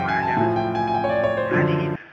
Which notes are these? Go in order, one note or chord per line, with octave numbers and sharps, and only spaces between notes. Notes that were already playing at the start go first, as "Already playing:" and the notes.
Already playing: F#2 C#3 E3 F#5 G5
G#5
A5
A2 F3 G#5
G5
G#5
G#5
G5
C#5
D5
C#5
C5
F#2 D3 F3